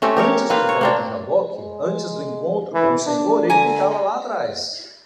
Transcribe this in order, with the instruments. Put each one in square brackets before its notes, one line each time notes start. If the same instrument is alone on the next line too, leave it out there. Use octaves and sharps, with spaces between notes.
[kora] A3 C4 C#4 G4
G4 A#4 C#5
A#3 C4 B4 F5
C#5
A#3 C4 D4
[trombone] G#3
E3
D4
[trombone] D3 [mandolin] G#5 A#5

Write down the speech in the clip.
Antes do Val de Jaboque, antes do encontro com o Senhor, ele ficava lá atrás.